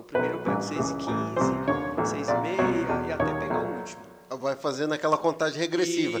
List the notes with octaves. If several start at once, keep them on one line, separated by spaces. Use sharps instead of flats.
B1 B2 B4
A1 G2 E3
C#2 C#3 E3
A1 A2 E3
C2 C3 E3 C5
D#2 D3 C#5
B1 A2 E3
A#1 A#2 D5
C2 B2 C#5
E2 B2
D#2 D#3 C#5
B1 A#2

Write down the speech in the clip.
O primeiro eu pego 6 e 15, 6 e meia e até pegar o último. Vai fazendo aquela contagem regressiva.